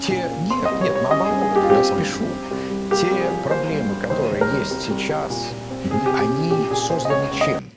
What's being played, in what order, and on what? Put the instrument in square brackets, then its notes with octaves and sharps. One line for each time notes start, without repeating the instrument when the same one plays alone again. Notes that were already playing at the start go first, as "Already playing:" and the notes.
Already playing: [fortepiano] C#4
A#2
A#3
C4 C6
D#5
C2
C#5
G3
C#5
C#4 D#5
G#4
G2
G#4
A#3 G4
F4
C4 G4
G2
G3
C4
C2
G3
A#3 G4
C2
G#4
F3
A#3 C5
G2
G3
D#2 C5
D#2
A#4
G3
C2
C2
G3
A#2
A#2
C4
C3 G#4
C3 G4
G4
C#4
A#2 G4
A#2 G#4
A#3 C5
D#5
C#2 C#5
C#2
D#5